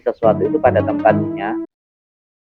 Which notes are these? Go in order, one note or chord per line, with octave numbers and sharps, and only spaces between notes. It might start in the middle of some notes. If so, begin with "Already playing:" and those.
G2 D3 F#3 A3 E4
D#4
G2 D3 F#3 A3
C#4
D4
D#4
G#2 D#3 G#3 E4